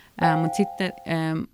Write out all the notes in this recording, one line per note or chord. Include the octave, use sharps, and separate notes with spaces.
C5 F5 G5 G#5